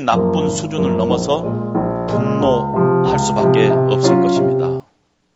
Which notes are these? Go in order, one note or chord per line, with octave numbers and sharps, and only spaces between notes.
F#2 F3 A#3
G#1
F#2 F3 A#3
A#1
A#2 G#3
A#1
A#2 G#3
C#2
C3 F3
C#2
C3 F3
C3
F#3 C#4 F4
C3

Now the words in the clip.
나쁜 수준을 넘어서 분노할 수밖에 없을 것입니다.